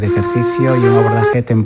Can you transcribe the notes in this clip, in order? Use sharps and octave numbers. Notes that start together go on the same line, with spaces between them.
F4
F4
G4
G#4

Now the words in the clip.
ejercicio y un abordaje